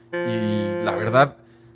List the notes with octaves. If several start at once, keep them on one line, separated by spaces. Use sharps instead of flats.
F3